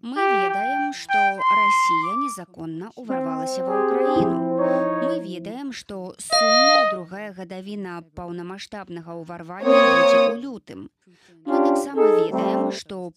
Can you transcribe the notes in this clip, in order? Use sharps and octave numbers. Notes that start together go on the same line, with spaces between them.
G4
G5
G5
C6
D6
C4
G4 G#4
F3 E4
D#4 C#5
D#5 F5
A#3 C4 C#5 D#6
C#4 D4 F4 G4
D#4 G#4 A4
G3 A3 C4